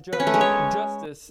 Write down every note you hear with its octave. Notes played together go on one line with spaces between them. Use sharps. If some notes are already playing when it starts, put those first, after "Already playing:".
B4
C#4
A3
G#3
C#5